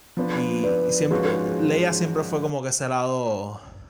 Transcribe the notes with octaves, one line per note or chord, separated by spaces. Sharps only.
F3 B3 D4
B4 D5
G#2 F3 G#3 C#4 F#4 G#4 B4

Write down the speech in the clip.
Y, siempre, Leia siempre fue como que ese lado,